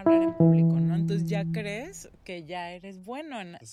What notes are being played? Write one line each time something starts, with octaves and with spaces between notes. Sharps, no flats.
E4
E3